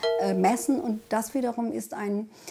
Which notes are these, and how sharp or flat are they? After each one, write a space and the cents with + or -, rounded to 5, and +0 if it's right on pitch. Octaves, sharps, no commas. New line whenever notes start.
A#4 +0 E5 +0 A5 -30